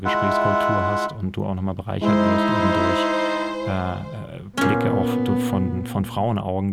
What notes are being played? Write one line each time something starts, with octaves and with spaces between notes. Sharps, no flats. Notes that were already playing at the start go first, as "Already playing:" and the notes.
G#3 E4 F4 E5 F#5
G#3 D#4 E4 C5
A#2 B3 C#4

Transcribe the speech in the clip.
Gesprächskultur hast und du auch nochmal bereichert wirst, eben durch äh, äh Blicke auch von, von Frauenaugen,